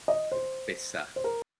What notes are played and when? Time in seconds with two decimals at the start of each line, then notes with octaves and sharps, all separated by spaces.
0.08 D#5
0.32 C5
1.16 C5
1.24 A#4